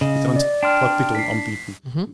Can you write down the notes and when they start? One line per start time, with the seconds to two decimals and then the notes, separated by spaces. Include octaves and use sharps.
0.01 C#3 D#5
0.36 D5
0.63 D4 G5 C6 F6
1.15 B6 C7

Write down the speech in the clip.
die Transportbeton anbieten. Mhm.